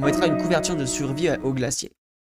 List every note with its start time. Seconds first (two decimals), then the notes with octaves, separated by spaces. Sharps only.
0.02 F#3 D#4 E4 D#5 E5